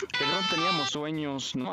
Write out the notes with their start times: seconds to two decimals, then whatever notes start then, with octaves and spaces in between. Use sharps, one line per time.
0.14 B4
0.22 A4
0.58 G4